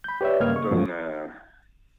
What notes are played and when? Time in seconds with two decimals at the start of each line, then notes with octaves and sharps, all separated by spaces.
0.04 B5 G6
0.21 G4 B4 C#5 D5 E5
0.40 G2 C#3 A#3 D#5 F6 G#6
0.56 C#6
0.71 F#2 B2 F3 F#3 G#3 A3